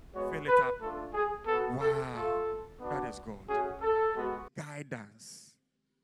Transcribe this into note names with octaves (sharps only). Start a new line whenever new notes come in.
G#3 B3 F#4 C#5
B4
A3 D4 F4 A4
G#4
B3 F#4 A4
A4
A3 F4 A4
B3 D4 F#4
A3 C#4 F#4 G#4
A4
G#3 B3 F#4